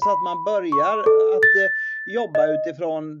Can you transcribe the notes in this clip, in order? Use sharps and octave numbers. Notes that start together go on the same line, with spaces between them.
B5
C#6
A4
A6
D#5